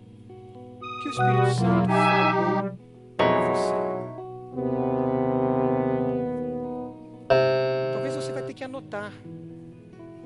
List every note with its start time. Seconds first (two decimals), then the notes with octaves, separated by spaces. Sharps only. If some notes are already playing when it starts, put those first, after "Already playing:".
0.82 D#6
1.17 B2 G3 F#4 F#5 F#6
1.58 E2 F#3 A#3 E4 F4
1.88 D#4 G4 E5 G#5
2.36 G3
3.19 F2 B2 F3 F#3 G#3 D#4 E4 C#5
4.54 D#2 C3 B3
7.30 C3